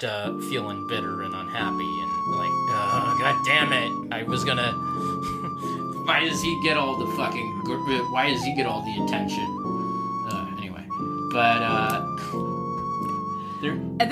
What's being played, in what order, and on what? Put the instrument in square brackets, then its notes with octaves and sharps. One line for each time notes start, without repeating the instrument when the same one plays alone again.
[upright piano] D3 G3 A#3 D4 F4 [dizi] D6
[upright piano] G#2 F3 A3 C#4
[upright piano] D2 D3 F#3 [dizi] C#6
[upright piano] C3 F3 G#3 C4
D2 C3 D#3
G#2 D#3 G#3 B3 D4
[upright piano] F2 C3 D#3 G3 [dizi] D6
[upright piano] F#2 C#3 F3 A3 C#4
[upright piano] C3 F3 G#3 C4 E4 [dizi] C#6
[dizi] D6
C#6
C6
[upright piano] F#2 D#3 G3 [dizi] C6
[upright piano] G2 E3 A3 D4 F4
[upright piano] C2 C3 E3 [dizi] B5
[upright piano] E2 C3 E3
[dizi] F#5
G5
G#5
A5
[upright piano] D3 G3 B3 D#4 [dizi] A#5
[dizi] G#5
A#5
B5
D6
[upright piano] A#2 F#3 A3 C#4 E4 [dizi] C#6
[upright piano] F#2 D#3 G3
[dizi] C#6
[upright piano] G2 D3 F3 [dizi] D6
[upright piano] E2 C#3 F3 G#3
[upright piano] F#2 C#3 F3 A#3 [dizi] C#6
[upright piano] G2 D3 F3 A3
F2 C3 E3 G3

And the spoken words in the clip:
to feeling bitter and unhappy and like, uh, god damn it, I was gonna why does he get all the fucking? uh, Why does he get all the attention? Uh, anyway, but uh, there. And